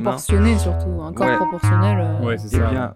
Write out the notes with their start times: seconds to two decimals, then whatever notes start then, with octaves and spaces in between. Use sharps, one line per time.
0.29 E2
1.22 D#4
1.63 G#2
2.54 F2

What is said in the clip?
proportionné surtout, un corps Ouais. proportionnel. euh, Ouais, c'est Eh ça. bien, ouais.